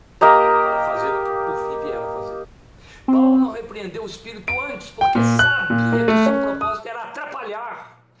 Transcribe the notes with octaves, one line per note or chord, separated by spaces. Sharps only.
A#3 G4 D#5 A#5
C4
D7
G5
A#2
F#6
A#2
A#3
A3
C#4
D#6